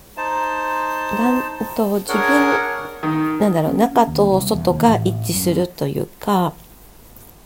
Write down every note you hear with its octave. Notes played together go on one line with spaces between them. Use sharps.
D#4 C5 A5
D4 G#4 A#4 C#5 F#5
D#3
C#4
D#2
C2
E2
D#2
A1
F#2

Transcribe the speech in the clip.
なんと自分なんだろう中と外が一致するというか、